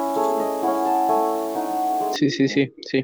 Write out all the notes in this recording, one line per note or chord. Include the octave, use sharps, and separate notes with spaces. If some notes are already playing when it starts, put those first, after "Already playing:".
Already playing: C#4 E4
A3 G#4
D#5
C#4 E4 F#5
A5
A3 G#5
D#4 F#5
G#3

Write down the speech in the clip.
No sé si me, me estás entendiendo en ese punto. Sí, sí, sí, sí.